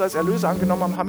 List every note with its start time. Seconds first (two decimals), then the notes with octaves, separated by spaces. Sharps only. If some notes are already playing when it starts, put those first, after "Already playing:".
0.13 D2 F3 C#6
0.56 F#3 C5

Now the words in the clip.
als Erlöser angenommen haben, haben